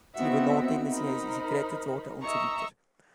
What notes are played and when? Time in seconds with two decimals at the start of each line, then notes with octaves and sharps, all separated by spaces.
0.14 B3 C4 D#4 F#4 E5 F#5
0.89 D#4 A#4 C5 B5
2.21 D#5 E5 A#5 C#6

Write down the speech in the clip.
die, die in Not drin sind, sind gerettet worden und so weiter.